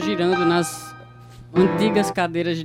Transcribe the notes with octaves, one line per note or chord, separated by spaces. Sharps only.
D#4
G5 D#6
G2 E3 F3 D4 B4
G4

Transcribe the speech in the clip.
girando nas antigas cadeiras